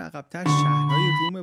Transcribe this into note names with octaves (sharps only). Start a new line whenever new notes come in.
D3 C#6
B5